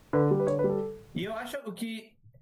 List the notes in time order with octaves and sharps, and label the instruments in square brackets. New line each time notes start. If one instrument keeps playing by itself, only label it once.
[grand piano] D3 B4
G3
B4
D3 C#5
B4
G3
A4